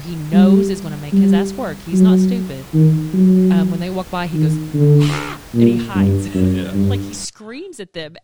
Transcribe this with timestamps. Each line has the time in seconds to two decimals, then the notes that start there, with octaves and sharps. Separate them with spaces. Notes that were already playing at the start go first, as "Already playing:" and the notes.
0.33 G3
1.13 G3
1.93 F#3
2.74 D#3
3.14 F#3
4.34 D#3
4.74 D3
5.54 A#2
5.95 G2
6.34 F#2
6.74 G2